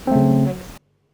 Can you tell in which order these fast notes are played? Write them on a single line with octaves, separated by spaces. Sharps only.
C4 A3 C#3